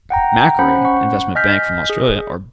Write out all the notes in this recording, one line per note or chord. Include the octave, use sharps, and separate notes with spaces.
F#5 G5 A#5
C#4 C5 F#5 B5
F#5 C#6
D#5 G#5 F6 G6 B6
G#4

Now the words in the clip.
Macquarie Investment Bank from Australia are